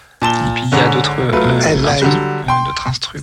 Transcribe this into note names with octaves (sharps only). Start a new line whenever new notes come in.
A#2 A5 E7 G7
G#2 D3 C#4
F#3 A3 F4 B4
D3 F#3 G3
G5 C6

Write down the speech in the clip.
Et puis il y a d'autres euh, Elle a instru- une- d'autres instrus.